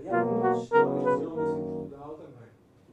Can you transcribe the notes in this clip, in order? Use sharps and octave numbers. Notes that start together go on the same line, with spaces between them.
B2 F#3 A#3 F4
F#4
C#3 F#3 B3 A#4
B4
F#2 D#3 A#3 A#4